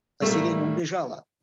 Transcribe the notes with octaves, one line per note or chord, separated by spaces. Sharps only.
A2 G3 A3 A#3 E4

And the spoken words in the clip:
Население убежало,